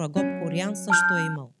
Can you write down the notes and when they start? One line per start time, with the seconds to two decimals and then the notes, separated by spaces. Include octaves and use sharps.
0.16 F#3 C#4
0.90 A5 F6 G6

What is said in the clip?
Агоп Корян също е имал